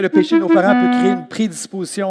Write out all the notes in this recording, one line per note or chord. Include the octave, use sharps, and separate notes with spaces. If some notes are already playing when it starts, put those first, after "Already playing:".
D#4
E4
E4
B3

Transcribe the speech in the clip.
le péché de nos parents peut créer une prédisposition